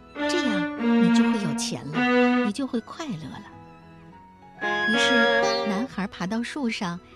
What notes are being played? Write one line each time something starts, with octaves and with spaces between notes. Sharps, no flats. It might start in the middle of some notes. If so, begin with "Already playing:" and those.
D4
A#3
B3
G#3 F4 G#6
A#3 C#4
G4